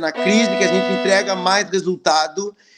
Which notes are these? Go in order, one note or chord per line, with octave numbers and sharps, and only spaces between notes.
B3 E5